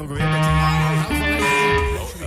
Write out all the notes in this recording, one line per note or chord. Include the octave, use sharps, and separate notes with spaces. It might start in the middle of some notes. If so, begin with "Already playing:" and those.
D#3
D4
G#4 B5